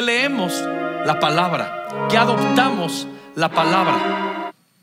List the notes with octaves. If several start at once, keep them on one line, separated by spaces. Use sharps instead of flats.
E3 C#4 D#5 F5
F4
C#3 G#3 A#4 B4
G3 C#4
F#3 G3 D#4 E4 F5 B5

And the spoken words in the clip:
leemos? La palabra. ¿Qué adoptamos? La palabra.